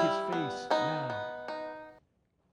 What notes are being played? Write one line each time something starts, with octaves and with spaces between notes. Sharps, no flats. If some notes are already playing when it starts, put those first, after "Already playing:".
Already playing: G3 E4
B3
B3 D#4
B3
D#4